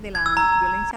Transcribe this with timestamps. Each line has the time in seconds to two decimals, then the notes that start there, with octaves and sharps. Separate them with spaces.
0.15 G#6
0.26 E6
0.37 A#5